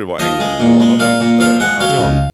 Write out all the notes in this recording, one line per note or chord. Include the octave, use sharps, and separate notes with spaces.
F3 D#5
G#3
A#2
G#3
A#2 F5
A#2
F3 F5
G#3 F#5
F#3 F5
C#2